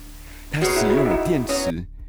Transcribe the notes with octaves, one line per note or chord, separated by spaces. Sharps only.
C#3 G#3 B3 D#4 F#4
E4
F#4
E4
D#4
E4
F#3 B3 C#4 F#4